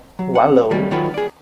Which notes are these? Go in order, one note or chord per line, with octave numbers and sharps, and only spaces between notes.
F#3
F#5
D#3 F#3 G3 A3 A#3
D#3 F#3 F4 F#4 A4 B4
G#4 D5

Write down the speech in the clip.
Quả lựu